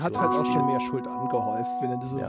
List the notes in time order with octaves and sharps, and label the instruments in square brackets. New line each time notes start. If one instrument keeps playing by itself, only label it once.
[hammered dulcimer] B3 F#4